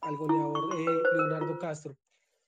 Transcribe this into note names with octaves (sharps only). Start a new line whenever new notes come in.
B5
E4
C#6
C6
B4
C5
A#4
F4